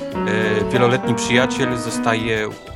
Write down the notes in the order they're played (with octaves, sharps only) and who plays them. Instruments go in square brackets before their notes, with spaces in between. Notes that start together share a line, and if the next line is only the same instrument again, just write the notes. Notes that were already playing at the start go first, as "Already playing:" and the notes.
Already playing: [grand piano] C#4
F#3
A3
G3
A#3
B3
D#4
B3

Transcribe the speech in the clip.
e, wieloletni przyjaciel, zostaje